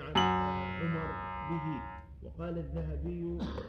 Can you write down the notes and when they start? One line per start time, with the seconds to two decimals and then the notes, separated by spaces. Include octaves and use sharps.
0.15 F#2 F#7